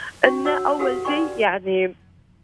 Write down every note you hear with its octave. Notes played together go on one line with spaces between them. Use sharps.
D4 F#4 G5 C#6
F#4 C#5 F#5 C6 E6
F#4 G4 A4 B4 F5 F#5
B4 D5 G5 G#5 C6 C#6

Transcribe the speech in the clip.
إنه أول شيء يعني